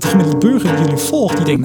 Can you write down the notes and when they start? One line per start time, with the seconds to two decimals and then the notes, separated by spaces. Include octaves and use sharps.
0.03 G2 D3 F#3 A#3 C#4
0.65 G2 D3 F#3 A#3 C#4
1.28 G2 D3 F#3 A#3 C#4